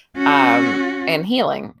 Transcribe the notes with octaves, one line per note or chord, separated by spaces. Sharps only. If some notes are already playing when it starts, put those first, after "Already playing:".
C#4 F#4